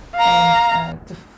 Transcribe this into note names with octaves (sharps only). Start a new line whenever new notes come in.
F5 A#5